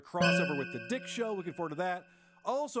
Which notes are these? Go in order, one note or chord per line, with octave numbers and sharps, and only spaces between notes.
F3 C#5 F#6 G6 D#7 E7